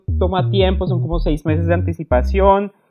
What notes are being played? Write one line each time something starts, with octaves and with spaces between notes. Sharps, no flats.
D#2
A#2
C#2
B2
D#1
F#2
C2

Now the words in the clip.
toma tiempo, son como seis meses de anticipación,